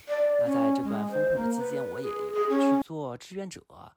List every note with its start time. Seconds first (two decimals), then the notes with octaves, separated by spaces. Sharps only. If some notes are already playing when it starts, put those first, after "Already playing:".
0.09 D5
0.46 C#4
0.84 G#3
1.11 C5
1.36 A#3
1.58 B4
2.02 G#4
2.33 G#4
2.50 C#4